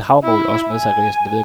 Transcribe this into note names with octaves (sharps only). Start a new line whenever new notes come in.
E4
G#5